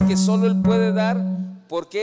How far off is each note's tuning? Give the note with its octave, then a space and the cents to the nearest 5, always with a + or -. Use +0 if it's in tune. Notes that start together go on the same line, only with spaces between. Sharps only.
F#3 +35
F#3 +15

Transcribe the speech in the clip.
que solo Él puede dar porque